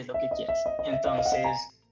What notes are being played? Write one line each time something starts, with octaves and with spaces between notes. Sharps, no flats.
E5
D#5
E5
D#5
D#5
E5
D#5 F5
D#5 F5
F#5
D#5 F5
G#5 A#5